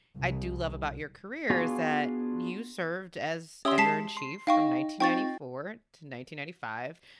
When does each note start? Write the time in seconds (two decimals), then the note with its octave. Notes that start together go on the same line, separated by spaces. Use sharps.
0.16 C2
1.50 B3 D4 F4 F#4 G#4
3.65 C#4 G4 E5 C6 D#6
3.78 G#3 A5 B6 C7
4.17 C6
4.47 D#4 F5 G5 C#6
5.00 C4 D#4 F4 G5 C#6 A6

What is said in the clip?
I do love about your career is that you served as editor in chief from 1994 to 1995,